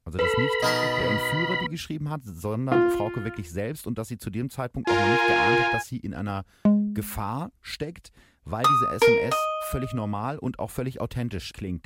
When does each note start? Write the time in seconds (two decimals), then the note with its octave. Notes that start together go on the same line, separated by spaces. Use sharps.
0.19 A4 B4 B5
0.63 B2 D#4 A#4 A5
2.72 F4
4.87 F4 A#4 G#5
6.65 G#3
8.64 D#6
9.02 A#4
9.31 D#5